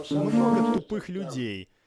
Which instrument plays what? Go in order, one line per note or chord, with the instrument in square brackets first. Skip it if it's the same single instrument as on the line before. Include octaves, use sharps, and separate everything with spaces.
[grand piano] D3
[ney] A#3 [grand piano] D4
[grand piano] A3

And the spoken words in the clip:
Много тупых людей